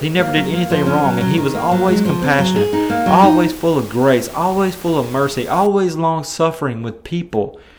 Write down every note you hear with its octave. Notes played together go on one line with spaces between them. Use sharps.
A#3
F#3
A#3
F3
C#4
F#3
F#3
D#3
A#3
F#3
G#3
F3
C4
F#3
G#4
D#4
A#3
F#3
D#4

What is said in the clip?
He never did anything wrong, and he was always compassionate, always full of grace, always full of mercy, always long suffering with people.